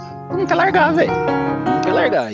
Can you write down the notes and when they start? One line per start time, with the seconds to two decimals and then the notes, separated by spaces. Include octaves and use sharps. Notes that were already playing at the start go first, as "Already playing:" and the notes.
Already playing: F#2 C#3 F4 G#4
0.11 C#3
0.30 D#2 C#4 F4
0.49 D#3
0.69 F2
0.88 D#3
1.08 C#2 F#4 A#4
1.27 C#3 C#4
1.46 G#2 D#4
1.66 F#3 D#4 F#4
1.85 G#2 D#4 F#4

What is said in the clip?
tu não quer largar, velho. Não quer largar.